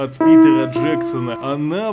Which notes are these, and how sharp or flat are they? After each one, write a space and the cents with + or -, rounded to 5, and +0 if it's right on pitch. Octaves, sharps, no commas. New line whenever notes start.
E4 -40
E4 +45